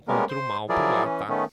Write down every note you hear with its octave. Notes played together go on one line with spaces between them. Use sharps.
G3 G#3 A#3 B3 C#4 A#4
C5 C6
F3 F#3 E4 G#4 A#4 D5
E3 C#4
D#3 A3 B3 C#4